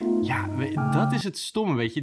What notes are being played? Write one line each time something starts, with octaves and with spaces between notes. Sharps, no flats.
A3 B3 D#4 F4
G2 D#4
D#4
C#3 A3 G5 G#5 D6 F6